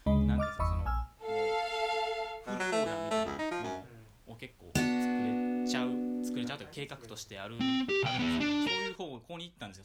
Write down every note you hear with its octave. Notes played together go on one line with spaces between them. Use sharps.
D2 C#3 G#3 D#5 B5
D#5 D6 F6 A6
G1 E2 D#5 B5 C#6 E6
A#1 G#5 E6 F6
A4 F5
B2
F#3
A3
E3
A3
C#2
D#4
F3
F#2
B3 D4 F#4
C4
G4
B1 G5
E2 B3
D4
A#4